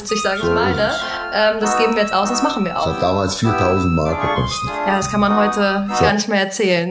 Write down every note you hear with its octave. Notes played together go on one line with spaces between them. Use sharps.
D#6
F6
A3 C4 F4 F6
A3 C4 F4
B3 D#4 F#4 E6
B3 D#4 F#4
B3 E4 G4
B3 E4 G4 E6
A3 D4 F4 G#4 D6
C#6
C6
D#6
A3 D4 F4 G#4
B3 D#4 F#4
B3 D#4 F#4 E6